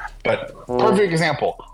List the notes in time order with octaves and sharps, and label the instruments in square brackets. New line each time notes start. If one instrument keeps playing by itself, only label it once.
[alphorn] B2